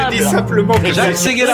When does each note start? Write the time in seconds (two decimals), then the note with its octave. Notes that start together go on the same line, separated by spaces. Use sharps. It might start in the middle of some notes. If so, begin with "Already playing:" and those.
Already playing: C2 A#2
0.12 G3
0.44 F3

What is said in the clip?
Je dis simplement que Jacques ces